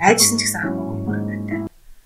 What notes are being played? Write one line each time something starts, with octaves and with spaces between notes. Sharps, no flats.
E6
G#2 C#6
F#3 C#4 E4
G#2
E4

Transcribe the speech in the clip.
Айжсэн ч гэсэн хамаагүй бүр ингээд те